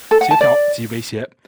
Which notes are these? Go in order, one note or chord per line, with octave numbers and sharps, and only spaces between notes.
A4
F#5
A5
D5